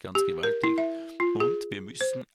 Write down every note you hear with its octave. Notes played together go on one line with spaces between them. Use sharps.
G4
A#4
E4
E5
F4
G#4
C5